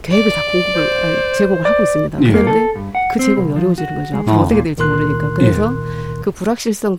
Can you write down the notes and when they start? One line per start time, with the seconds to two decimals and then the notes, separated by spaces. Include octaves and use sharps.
0.11 D5
0.73 C5
1.65 D5
2.17 D2
2.34 A#3
2.47 A4
2.75 G2
2.95 F#5
3.19 C4
3.37 C2
3.56 F3
3.78 F#4
4.13 G#3
4.35 D2
4.51 A#2
4.78 C#2 A#2 D#3 A#4 C6 F#6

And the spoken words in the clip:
계획을 다 공급을 아, 제공을 하고 있습니다. 예. 그런데 그 제공이 어려워지는 거죠. 앞으로 어. 어. 떻게 될지 모르니까. 그래서 예. 그 불확실성